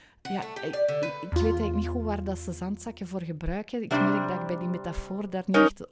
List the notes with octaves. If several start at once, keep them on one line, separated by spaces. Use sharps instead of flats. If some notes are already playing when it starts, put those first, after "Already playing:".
F#5
A3
G4
D5
D3
B4
E2 F4
C3 G3 D4
C#4 D#4 A#4 C#5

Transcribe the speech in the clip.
Ja, ik weet eigenlijk niet goed waar dat ze zandzakken voor gebruiken. Ik merk dat ik bij die metafoor daar niet echt